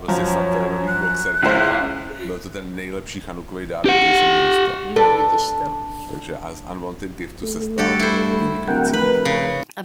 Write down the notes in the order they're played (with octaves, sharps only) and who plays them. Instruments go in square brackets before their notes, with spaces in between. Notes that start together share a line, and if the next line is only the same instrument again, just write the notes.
[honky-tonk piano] F#2 [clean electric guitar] F3 [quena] C#5
[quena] F#6
[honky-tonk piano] C#2 C5 [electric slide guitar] C#4 E4 F4
[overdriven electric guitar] G4 F#5
[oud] D4 A4 B4
[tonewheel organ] A3
[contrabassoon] G2 [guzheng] F#4 G4 A4
[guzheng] E4 C5
[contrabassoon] D1 [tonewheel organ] A#4 F#5 G5
[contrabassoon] F1 [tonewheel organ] A#4 [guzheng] B4
[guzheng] C#3